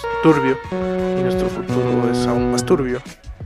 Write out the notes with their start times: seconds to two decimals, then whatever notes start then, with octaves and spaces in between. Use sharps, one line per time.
0.04 A#4
0.72 F#3
1.69 B2